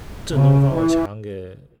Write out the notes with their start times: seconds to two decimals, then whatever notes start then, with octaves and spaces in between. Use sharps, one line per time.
0.30 C#3
0.72 E3